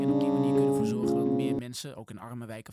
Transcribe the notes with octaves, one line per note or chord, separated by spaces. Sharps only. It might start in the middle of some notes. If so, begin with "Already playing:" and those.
Already playing: C#3 G3
D4
G3
G#4
A3
C#3 F4
C4